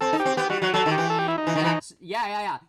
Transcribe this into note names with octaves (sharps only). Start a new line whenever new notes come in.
C4 A4
D#4
G4
C4
B3 G4
G3 F#4
F#3 F#4
F#3 A4
D#3
G4
E3
A4
G4
E4
D#4
E3
D#3
E3